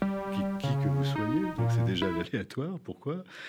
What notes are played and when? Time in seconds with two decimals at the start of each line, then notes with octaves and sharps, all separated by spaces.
0.02 G3
0.64 C#3
1.16 D#4
1.58 A#2
2.02 E4